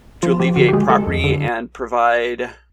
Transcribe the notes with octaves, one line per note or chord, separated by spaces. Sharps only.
F3 F4
F3 G4
D3 F#4
G4
G#3 G#4
G#3 A4
F2
D3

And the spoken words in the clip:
to alleviate property and provide